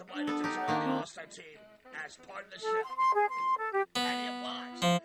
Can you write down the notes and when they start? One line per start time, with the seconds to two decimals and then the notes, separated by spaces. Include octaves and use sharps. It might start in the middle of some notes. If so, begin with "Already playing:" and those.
0.14 D4
0.27 B3 A4
0.44 D#4 G4
0.56 F#5
0.68 D#3 A#3 D4
0.85 C4
2.63 A4
2.85 C6
2.96 C6
3.14 G#4
3.30 C6
3.58 A4
3.73 G4
3.96 B3
4.82 F3